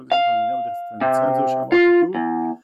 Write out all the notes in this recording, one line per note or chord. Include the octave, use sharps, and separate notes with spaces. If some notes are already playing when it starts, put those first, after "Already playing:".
F5
C3
F4
E2